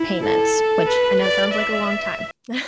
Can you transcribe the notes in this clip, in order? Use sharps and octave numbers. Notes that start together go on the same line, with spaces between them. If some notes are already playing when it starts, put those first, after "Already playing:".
Already playing: E4
A4
B4
D5
E5